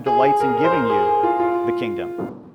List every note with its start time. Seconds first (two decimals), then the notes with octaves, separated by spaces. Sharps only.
0.06 G#4
0.23 G#4
0.40 A#4
0.49 G#4
0.57 A#4
0.64 C5
0.72 A#4
0.90 G#4
1.07 G#4
1.23 F4
1.40 F4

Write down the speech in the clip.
delights in giving you the kingdom.